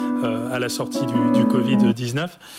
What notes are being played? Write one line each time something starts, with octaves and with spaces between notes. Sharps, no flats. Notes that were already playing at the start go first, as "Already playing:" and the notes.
Already playing: B3 D4 E4
C#4 E4
B3 D4
A3 C#4
G#3 B3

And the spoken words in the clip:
euh, à la sortie du, du Covid 19.